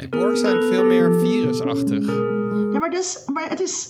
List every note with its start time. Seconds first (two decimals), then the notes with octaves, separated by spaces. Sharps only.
0.13 B3 G#4 A#4
0.35 B3
0.46 A4 B4
0.57 B3
0.78 B3 G4 A4
1.00 F3
1.22 B3
1.44 B2
1.65 C#4
1.87 G#3
2.08 B2 G#4 A#4
2.30 G#3
2.52 G#3